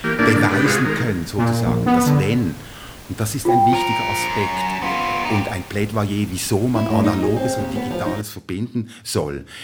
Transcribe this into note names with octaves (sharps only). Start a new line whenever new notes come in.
E3 A#3 G4
A#2 A#3 D4 E4 D5 A5
D3 G#3 A#3 D4
G#3 D4 G4 B4
C3 G#3 F4 F#4 G#4
D#3 G#3 A#4
A#2
A#1
B3
D3
F4 G5
F3 A#4
F#2
B3 F4
D#4 G4
E4
A2
D#4
G#4
C4
D#2
B3
F3
D#4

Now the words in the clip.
beweisen können sozusagen, dass wenn und das ist ein wichtiger Aspekt und ein Plädoyer, wieso man Analoges und Digitales verbinden soll.